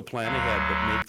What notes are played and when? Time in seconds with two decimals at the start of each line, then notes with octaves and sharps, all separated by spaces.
0.23 D2 D3 F#3 F5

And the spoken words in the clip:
plan ahead, but make